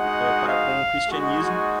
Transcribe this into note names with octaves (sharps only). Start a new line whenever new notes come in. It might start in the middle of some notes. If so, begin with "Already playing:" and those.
Already playing: G#3 D#4 F#4 F#5
F5
G#3 D#4 F#4
G#5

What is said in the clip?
é, para com o cristianismo.